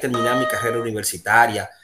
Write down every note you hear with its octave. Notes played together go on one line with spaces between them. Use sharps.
D#5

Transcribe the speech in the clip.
terminar mi carrera universitaria,